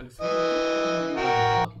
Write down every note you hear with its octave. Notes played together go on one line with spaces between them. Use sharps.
E3 D#5
F#4 A#4 G5